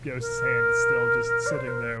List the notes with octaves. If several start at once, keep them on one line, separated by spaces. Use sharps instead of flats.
A#4
D5
C5
A#4